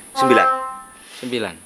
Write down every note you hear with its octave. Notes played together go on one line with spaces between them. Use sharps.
C4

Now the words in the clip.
sembilan Sembilan.